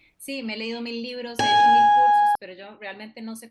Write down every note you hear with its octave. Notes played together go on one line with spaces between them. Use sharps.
G#5